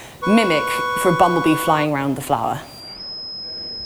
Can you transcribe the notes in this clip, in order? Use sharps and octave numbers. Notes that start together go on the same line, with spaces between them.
B4 C#6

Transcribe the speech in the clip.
mimic for a bumblebee flying around the flower.